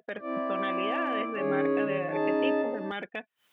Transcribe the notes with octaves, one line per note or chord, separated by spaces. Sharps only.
C4 E4 D5
D#3 C#4 G#4 C#5
C#4 D#4 G#4 A5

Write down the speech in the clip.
personalidades, de marca, de arquetipos, de marca,